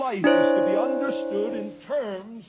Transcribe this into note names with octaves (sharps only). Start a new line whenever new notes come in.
D4 E4 C5 C#5